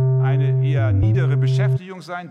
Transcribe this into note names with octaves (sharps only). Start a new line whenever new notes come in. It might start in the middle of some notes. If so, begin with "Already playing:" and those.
Already playing: C3
A2
G2
A2
C3